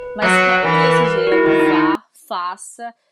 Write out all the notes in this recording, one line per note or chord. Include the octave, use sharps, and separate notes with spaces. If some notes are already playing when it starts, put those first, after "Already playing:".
Already playing: B4
F#3
E3 A#4
B4
A#4
A#4
F#4
E4
D#3 E4
D#4
E4